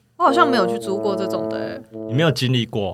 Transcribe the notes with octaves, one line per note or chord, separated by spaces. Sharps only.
A#2
A2
A2